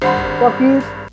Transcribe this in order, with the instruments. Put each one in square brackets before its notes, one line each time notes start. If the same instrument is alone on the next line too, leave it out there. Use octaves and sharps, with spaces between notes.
[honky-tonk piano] G#1 G2 B5 [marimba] C5 F#5 C6